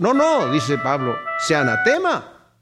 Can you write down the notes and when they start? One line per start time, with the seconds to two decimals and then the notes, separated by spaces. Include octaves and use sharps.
0.15 E5
0.39 C#5
0.43 D5
0.71 E5
0.99 D5
1.26 E5
1.54 F#5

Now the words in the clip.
No, no, dice Pablo, sea anatema.